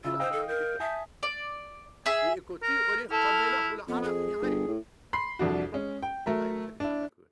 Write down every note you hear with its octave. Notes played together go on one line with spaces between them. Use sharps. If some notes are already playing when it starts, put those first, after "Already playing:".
C#3 E4 F4 E6
C5 D#5 F5 G5
A4
A#4 G6
E5 G#5 A5 D#6
D5
G#4 E5
A#4
E4 A4 F6
F2 B3
G#4
G1
A2
B5 C6 C7
C2 F2 D4 F#4
G#3 C#4
G5
F#3 A3 A#4 E5
D4 E4